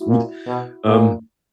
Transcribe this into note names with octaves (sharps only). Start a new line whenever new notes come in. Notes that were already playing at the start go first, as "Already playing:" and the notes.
Already playing: E4 F#4
A#2
B2
A#2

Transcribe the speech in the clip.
gut. Ähm,